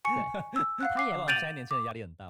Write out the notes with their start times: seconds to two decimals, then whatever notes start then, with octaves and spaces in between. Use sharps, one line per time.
0.05 G#5 C#6 C#7
0.56 E6
0.81 F5 F#5 F#6
0.97 D6 C7
1.28 G6 A6 D7 D#7 F7 F#7
1.71 D6